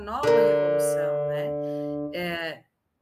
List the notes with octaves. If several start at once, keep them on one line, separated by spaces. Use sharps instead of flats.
D3 A#4